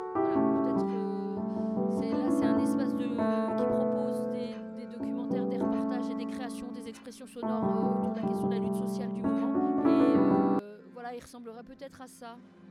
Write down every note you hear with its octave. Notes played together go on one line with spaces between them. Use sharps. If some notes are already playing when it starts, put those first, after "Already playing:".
Already playing: F#4 A4
E4 G4
A3 C#4
A3
G3
A3
A3
G3 B3
A3 C#4
B3 D4
C#4 E4
A3 C#4
A3
A3
A3
B3
A3
A3 C#4
G3 B3
A3 C#4
A3
G3
G3 B3
A3
G3
A3
G3
A3
A3 C#4
D4 F#4
D4
C#4 E4
B3 D4
G3 B3
G3